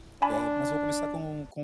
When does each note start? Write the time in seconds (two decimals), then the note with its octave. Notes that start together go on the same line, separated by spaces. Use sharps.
0.22 D4 G#5 A5 B5